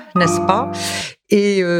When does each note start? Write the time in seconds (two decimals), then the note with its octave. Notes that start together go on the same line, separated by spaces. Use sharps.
0.16 D#6
0.22 G2 F3 D6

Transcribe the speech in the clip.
n'est-ce pas? Et